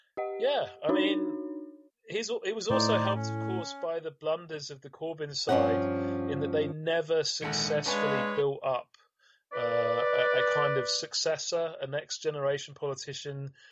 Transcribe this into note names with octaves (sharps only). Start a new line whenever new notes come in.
G4 D#5 F#5
D4 D#4 F#4 C#5
A2 D#4 C5 D5
C#4
G2 F3 A#3 C#4 D#4 F#5
A#1 D3 D#3 G#3 C#7
G#3 D4 B4 C#5 D#5 F5 G#5
B4 D5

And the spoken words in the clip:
yeah, I mean, it was also helped, of course, by the blunders of the Corbyn side in that they never successfully built up uh, a, a, kind of successor, a next generation politician